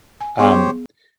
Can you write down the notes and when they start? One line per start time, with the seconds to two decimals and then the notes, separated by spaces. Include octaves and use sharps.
0.21 G#5
0.39 B3 G4 G#4 C5 C#5 F5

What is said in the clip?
Um,